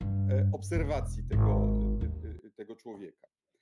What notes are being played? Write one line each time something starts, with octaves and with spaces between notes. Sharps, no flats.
G2
E1
G#1
D#2